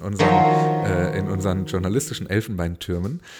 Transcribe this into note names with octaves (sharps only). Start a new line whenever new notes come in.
D#3 F3 F#3